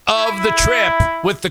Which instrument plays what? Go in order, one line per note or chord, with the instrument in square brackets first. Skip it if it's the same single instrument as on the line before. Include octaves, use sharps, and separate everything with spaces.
[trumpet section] E4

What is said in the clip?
of the trip with the